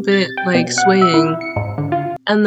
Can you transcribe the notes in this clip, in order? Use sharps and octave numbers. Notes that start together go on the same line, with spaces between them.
A6
G5
B2
F#5
E5
E4
C#7
G#2
D3
F4